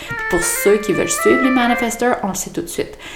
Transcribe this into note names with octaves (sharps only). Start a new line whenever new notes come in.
A#4
A4
A#4
C5
D5
D5
E5
D5
A#4
C5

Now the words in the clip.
Puis pour ceux qui veulent suivre les manifesteurs, on le sait tout de suite.